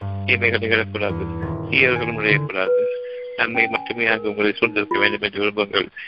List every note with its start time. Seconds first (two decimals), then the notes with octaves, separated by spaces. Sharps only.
0.01 G2
1.10 E2
1.42 D#1
1.96 G#5
2.28 D3
2.66 B4
3.55 C#4
3.75 G#5
4.10 A#4
4.64 D#4
4.91 F4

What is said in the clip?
தீமைகள் நிகழக்கூடாது. தீயர்களும் நுழையக்கூடாது நன்மை மட்டுமே அங்கு உங்களை சூழ்ந்திருக்க வேண்டும் என்று விரும்புங்கள்.